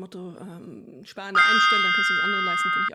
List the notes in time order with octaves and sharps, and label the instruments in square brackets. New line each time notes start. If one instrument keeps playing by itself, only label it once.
[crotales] D#6 F6 G6 C7